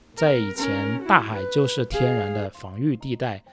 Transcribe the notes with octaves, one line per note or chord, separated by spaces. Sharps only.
A#4
C#4 A#4
E4 F#4
B4
G#4 F5